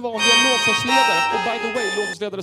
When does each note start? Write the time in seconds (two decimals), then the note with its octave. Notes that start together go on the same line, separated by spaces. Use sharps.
0.16 A#5 C#6 D#6 G6
0.87 G5 A#5 E6
1.30 G#4
1.76 A6